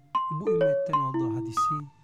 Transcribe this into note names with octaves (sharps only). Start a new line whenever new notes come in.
C6
A4
C#5
C6
E4
D#6